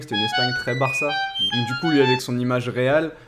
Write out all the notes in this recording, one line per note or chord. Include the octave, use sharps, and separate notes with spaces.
G#5
F#5
F#6
B6
D#7
G5
G7
G#5
F6
F#5
A5